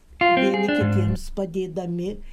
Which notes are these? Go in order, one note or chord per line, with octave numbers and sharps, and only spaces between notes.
F4
C4
G#4
D4
G#2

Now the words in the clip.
vieni kitiems padėdami